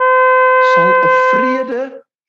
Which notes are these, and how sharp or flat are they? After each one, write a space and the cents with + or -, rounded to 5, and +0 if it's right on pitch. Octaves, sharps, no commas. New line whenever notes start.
C5 -35